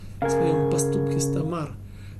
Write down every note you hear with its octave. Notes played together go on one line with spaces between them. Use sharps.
C#3 A#4 F5 G#5